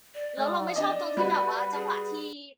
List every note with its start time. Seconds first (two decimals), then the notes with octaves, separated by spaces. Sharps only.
0.15 D5
0.76 D4 D#5
1.17 G3 F#4 B4
1.75 G#4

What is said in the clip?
แล้วเราเออไม่ชอบตรงที่แบบว่า จังหวะที่